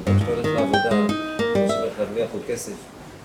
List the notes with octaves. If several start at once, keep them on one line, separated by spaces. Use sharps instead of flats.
G2
D#2
D#3
C#4
G5
G#3
D#4
A#3
G3
E5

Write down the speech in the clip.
גם כשאתה הולך לעבודה, אתה חושב איך להרוויח עוד כסף,